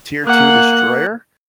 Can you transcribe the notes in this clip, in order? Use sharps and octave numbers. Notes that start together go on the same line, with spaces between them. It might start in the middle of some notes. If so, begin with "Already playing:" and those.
A#3 F#5